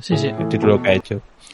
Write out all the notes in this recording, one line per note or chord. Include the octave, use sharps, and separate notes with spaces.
A2 E4 G#4
E3 A3
B2 F#4 A4